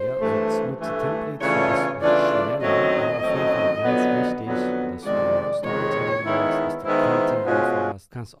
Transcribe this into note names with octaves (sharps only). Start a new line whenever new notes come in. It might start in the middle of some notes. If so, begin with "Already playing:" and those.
Already playing: C5
G2 E3 A3
G2 E3 A3
C#3 E3 A3 D4 F4 C#5
C#3 E3 A3 D4 F4 D5
D5
F#2 D#3 F#3 A3 C4 D#5
F#2 D#3 F#3 A3 C4
F2 D3 F#3 B3
F2 D3 F#3 B3
F2 C3 D#3 G#3 D5
F2 C3 D#3 G#3 C#5
D#3 G#3 B3 E4
D#3 G#3 B3 E4 C5
B2 G#3 C#4 F4